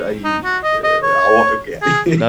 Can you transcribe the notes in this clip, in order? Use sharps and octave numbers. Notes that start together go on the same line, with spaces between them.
D#4
F#4
D#5
D#5
C#5
G#4